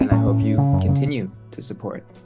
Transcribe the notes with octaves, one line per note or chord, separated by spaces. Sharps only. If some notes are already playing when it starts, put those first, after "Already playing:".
C4
A2 C#4
A2
A2
C#3
F#2
C#3